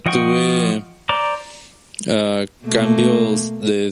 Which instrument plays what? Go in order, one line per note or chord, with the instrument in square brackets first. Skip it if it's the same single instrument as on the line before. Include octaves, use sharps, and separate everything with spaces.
[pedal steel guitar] F3 D#5 F#5 G5 C#6
C5 D5 A#5 D6
[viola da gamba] B2 A3 A#3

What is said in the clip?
tuve uh, cambios de,